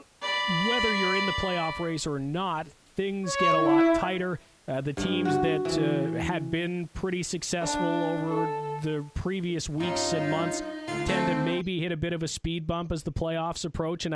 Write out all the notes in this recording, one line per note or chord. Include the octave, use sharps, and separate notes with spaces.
D5 B5
C#5
E4
G2
F#4
E3
D4
A4
G2 C#4 D#4 F4
D2 D3 F4
A3 C4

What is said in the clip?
whether you're in the playoff race or not, things get a lot tighter. Uh, the teams that uh, had been pretty successful over the previous weeks and months tend to maybe hit a bit of a speed bump as the playoffs approach, and